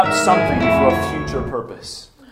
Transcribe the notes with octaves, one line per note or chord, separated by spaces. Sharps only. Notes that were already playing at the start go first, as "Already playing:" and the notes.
G#2 D#3 A#4 E5
E4 G#4 G#5
F1 F2
A3 E4 F#4
D2 C#5
A#1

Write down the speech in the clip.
up something for a future purpose.